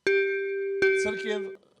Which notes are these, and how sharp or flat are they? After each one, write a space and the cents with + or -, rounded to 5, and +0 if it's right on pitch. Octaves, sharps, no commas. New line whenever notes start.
G4 +5
G4 -25